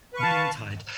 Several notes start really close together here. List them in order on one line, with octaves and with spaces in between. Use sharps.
B4 C#6 F5 A5